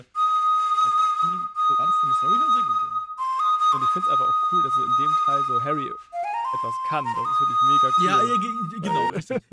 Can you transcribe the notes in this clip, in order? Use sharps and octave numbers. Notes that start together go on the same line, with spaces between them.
D#6
D#6
C6
D#6
D#6
C6
D#6
D#6
F5
G#5
A#5
C6
A#5
C6
D#6
A#5